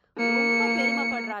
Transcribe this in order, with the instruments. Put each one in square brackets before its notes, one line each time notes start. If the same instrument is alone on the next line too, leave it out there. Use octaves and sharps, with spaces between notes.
[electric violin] A#3 C#7